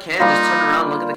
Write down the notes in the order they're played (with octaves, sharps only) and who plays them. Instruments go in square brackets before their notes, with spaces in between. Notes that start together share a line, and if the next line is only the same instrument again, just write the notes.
[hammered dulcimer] G3 A#3 F4 [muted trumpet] D#4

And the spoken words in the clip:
can, just turn around, look at the